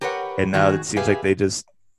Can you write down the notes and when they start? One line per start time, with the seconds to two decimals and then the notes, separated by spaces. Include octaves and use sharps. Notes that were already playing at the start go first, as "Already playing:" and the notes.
0.01 G4 A#4 B4 C#5 F#5
0.54 D#3 F#4 G#4
0.96 G4 G#4 B4 E5 F5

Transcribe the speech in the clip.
and now it seems like they just